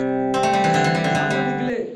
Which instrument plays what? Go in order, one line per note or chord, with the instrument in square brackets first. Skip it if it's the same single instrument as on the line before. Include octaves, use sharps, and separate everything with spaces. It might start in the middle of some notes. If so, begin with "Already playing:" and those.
Already playing: [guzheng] C3 G3
C4
A3
G3
E3
D3
E3
G3
D3
D3
G3